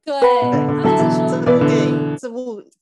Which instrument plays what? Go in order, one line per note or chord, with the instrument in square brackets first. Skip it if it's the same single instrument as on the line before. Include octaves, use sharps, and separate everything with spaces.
[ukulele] B4 F#5 B5
[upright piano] B2
D3
D3
[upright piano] D3 F#3 [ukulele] E4 A4 E5
[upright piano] B2 E3
[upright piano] B2 E3 [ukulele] E4 B4 D5
[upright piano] D3